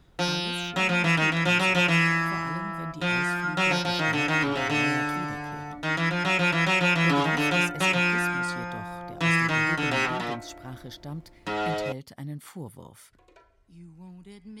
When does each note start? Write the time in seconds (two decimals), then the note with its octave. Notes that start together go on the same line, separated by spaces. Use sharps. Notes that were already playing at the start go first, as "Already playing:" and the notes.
0.19 F3
0.76 F#3
0.89 F3
1.04 E3
1.17 D#3
1.32 E3
1.45 F3
1.59 F#3
1.75 F3
1.88 E3
3.01 F3
3.57 F#3
3.71 F3
3.85 F3
3.99 D#3
4.13 D3
4.28 D#3
4.42 C#3
4.56 C3
4.70 D3
5.83 D#3
5.97 E3
6.11 F3
6.25 F#3
6.39 F3
6.52 E3
6.66 F#3
6.81 F3
6.95 E3
7.09 C#3
7.24 D#3
7.37 D3
7.51 F3
7.80 F#3
7.93 F3
9.21 E3
9.49 D#3
9.77 D3
9.91 C3
10.05 B2
10.20 A#2
11.47 G#2